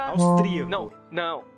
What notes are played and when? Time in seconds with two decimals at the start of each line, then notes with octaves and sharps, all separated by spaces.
0.14 F3